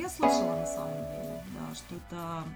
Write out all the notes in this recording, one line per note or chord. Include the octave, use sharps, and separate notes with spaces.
B3 C#4 G#4 D5 E5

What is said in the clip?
я слышала на самом деле, да, что это...